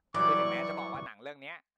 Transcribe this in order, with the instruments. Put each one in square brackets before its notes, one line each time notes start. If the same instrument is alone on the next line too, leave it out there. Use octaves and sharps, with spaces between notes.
[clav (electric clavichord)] E3 F#3 G3 [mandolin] D5 [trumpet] C#6